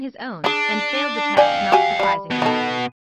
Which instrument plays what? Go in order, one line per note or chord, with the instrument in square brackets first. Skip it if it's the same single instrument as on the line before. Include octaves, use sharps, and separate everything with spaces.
[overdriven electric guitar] D4 [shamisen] G#4 B5
[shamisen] D3 D5 G#5 [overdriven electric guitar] F5 G5
[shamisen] F#4 G4 G#5
G3 B5
[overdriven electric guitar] B2 B3
[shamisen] D#3 A4